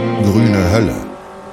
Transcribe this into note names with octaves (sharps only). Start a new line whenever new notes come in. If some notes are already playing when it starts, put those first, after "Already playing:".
Already playing: A#2 F3 A3 C4
F3 G#3 C4 D#4